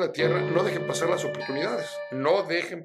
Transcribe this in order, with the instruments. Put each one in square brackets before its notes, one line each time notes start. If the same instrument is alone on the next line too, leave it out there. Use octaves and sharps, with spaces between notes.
[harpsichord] D2 G#2 G#3 [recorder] D5
[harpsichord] G5 G#5 A#5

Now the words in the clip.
la tierra, no dejen pasar las oportunidades, no dejen